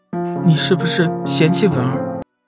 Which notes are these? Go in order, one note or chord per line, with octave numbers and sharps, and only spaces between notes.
F3
C#3
C#3
A#3
F3
C#3
F3
A2
C4